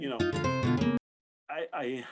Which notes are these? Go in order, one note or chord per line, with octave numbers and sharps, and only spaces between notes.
D#4 F4
D3 F4 F5
C3 C5
B2 D3 F4
C#3 A#3